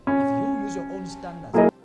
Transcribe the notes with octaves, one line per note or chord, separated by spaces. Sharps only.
C#4
F#3 A#3 E4 G#4 A#4 D#5